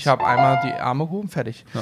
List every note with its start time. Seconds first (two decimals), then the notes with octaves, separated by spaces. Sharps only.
0.20 A5
0.28 B5
0.37 F5